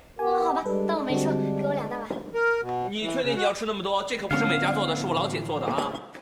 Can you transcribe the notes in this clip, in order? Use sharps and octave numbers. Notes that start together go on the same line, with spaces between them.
B3 G4 A#4 G#5
G3 G#3 D4 A4 B4
D3 G3 C4 F#4
A#4
B2
E3
C#3
F#4
A2 D3 E3 F3 B3 C#4 F5